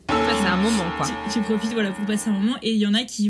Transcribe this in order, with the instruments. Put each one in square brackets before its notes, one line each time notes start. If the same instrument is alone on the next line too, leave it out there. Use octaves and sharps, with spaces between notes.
[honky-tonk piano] D#2 C#4 A4 E6